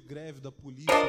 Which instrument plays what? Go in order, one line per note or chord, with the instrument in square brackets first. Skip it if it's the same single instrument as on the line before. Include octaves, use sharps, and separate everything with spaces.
[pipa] F3 D4 [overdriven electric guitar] A#4 [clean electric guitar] C#5 D#5